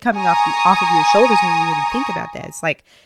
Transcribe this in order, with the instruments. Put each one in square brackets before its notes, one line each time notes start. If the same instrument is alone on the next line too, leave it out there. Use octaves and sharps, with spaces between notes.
[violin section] G#5 A#5 C#6 D#6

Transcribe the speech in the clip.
coming off off of your shoulders when you really think about that. It's like,